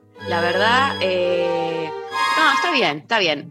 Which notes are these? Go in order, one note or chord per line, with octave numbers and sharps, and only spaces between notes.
G2 A4 B4 G#6
G4 A#4
A#5 C6 C#6 D#6 G#6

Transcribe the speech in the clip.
la verdad. eh, no, está bien, está bien.